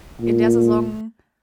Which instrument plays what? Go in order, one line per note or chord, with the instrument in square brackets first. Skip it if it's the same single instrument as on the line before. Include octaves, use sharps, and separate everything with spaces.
[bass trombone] A#2